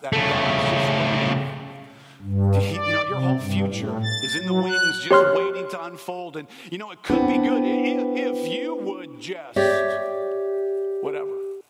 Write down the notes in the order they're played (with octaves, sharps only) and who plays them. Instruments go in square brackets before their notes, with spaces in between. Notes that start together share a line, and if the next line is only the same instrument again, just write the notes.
[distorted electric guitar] C#3 A3
[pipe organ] G2
D5
C3
G2
A2
A6
F#3
F#6
[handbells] G4 C#5 C6 F6
[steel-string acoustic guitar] B3 C4 [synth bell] D4 E4
[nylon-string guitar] G4 C#5 D5 E5